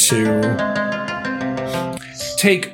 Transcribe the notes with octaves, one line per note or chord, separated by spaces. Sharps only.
A#3
D4
C4
G#3
G#3
F4
F4
C4
C3
C3
F3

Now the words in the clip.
to take